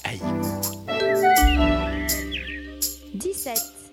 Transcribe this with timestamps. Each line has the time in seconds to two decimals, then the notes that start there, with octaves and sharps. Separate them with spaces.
0.19 G2 E3 B3 D4
0.88 B2 A3 D4 E5
1.23 F#5
1.56 F#2 E3 B3 D4 E5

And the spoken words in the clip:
haïku. 17,